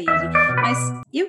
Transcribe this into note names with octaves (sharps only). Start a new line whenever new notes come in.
E2 E5
D5
B2
B4
D5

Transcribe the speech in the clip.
ele. Mas eu